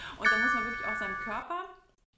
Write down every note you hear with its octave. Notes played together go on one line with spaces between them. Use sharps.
D6 F#6 G#6 A6 C#7